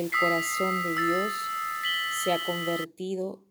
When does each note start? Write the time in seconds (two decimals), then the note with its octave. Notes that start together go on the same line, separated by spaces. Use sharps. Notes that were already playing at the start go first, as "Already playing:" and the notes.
0.12 D#6 E6 B6 C7
0.97 E6 A6 B6
1.84 B6 F#7 G7